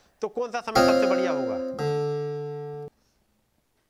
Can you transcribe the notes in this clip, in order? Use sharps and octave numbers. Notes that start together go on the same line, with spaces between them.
C4 F4 C#5 D#5 F5 G5
D3